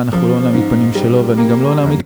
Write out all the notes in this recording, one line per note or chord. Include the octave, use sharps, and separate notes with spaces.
F3
G#2
G3
A#3